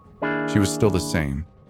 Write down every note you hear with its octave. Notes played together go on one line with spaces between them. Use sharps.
D#2 A#3 D4 E4 G#4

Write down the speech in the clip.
She was still the same,